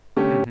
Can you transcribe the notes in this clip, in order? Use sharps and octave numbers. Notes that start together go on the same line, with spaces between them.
D3 A3 C#4 G4